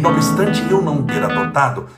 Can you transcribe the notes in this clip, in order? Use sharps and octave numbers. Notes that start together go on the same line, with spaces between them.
E2 D#3 A3 C#4
B3
B3
B3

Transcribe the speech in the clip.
não obstante eu não ter adotado,